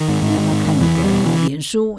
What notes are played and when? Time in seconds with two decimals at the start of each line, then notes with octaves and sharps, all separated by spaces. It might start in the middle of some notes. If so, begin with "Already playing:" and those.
Already playing: D#3
0.09 G#2
0.22 G#2
0.38 G#2
0.52 G#2
0.66 G#2
0.81 E2 E3
0.97 E2
1.04 G3
1.11 B2
1.26 E3